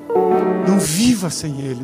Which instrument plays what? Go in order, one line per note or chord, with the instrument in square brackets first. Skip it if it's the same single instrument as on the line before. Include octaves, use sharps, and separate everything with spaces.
[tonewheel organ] A#4
[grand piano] F#3 [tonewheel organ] F#4 A4
[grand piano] A3 D#4 G4
F#3
A3 D#4 G4